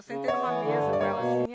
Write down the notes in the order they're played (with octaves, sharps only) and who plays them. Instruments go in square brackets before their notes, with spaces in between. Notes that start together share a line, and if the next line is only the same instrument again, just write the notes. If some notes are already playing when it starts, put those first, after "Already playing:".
[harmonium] C#3
[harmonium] B3 [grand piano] C#5
[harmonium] E3
D3
G2
[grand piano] D5
[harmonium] A#3 [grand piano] C#5
[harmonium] B2